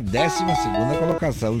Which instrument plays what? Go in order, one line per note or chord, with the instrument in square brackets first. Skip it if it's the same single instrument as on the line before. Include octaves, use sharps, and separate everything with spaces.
[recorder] F#4 [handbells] G#5
[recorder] E4 [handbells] G#5
[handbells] F#5
[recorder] E4 [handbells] G#5
[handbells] E5
B4